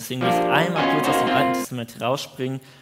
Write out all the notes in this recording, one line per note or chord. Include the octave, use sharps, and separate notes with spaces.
F3 G3 A#3 D4
B3 C#4 F4 F#4 D#5 G#5
A#3 C#4 D#4 F#4 C5 C#5
A#3 C4 F4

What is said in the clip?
Deswegen will ich einmal kurz aus dem Alten Testament herausspringen